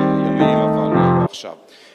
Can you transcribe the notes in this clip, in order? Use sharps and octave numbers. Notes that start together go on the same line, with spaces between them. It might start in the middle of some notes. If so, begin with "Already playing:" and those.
Already playing: D#3 G3 C4
D#3 A3 D#4
F2 C3 F3